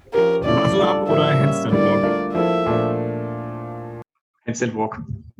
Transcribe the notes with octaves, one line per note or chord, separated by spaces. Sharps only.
F3 C#4 G4 A#4
C#3 F3 A3 C#4 E4 D5
G3 D4 F4 A4
A2 F3 A#3 D4 G4 E5
G3 A#3 C#4
D3 G3 A#3 E4 D5
A3 D4 F4 A#4
F3 A#3 E4 A4 E5
A#2 F3 A3 D4